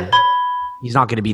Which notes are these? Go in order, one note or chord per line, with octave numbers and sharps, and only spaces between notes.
B5 G#6 G7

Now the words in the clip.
that- He's not going to be.